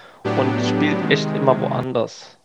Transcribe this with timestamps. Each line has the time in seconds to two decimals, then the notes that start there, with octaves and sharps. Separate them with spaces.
0.24 A2 F#3 B3 D4 G4
1.00 C3 D#3 G#3